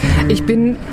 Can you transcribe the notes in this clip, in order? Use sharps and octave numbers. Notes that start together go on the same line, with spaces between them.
C#3
E2
D3